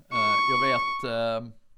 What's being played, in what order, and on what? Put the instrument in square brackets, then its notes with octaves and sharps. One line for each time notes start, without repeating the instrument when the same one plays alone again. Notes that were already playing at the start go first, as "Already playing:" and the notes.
[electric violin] C#6